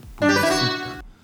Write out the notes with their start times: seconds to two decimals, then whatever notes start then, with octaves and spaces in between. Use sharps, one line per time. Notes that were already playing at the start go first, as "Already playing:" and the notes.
0.22 D4
0.29 G4
0.36 B4
0.43 E4
0.50 F#4